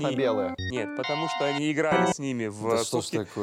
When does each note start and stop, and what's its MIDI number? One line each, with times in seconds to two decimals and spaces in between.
0.14 0.54 60
0.59 0.70 42
0.59 0.70 94
0.77 1.02 62
1.04 1.58 77
1.04 1.58 78
1.04 1.58 82
1.04 1.58 84
1.91 2.12 53
1.91 2.12 54
1.91 2.12 64
1.91 2.12 67
1.91 2.12 78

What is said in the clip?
Красно-белые. Нет, потому что они играли с ними в Да Кубке?